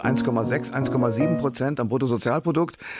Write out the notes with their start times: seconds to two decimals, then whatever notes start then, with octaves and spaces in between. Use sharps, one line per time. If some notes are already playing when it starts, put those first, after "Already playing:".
0.04 A#2 A#3 C#4
0.43 B2
0.81 B2 C#4 E4
1.00 A#4 C#5
1.20 A#2 B4 D#5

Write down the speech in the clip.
1,6, 1,7 Prozent am Bruttosozialprodukt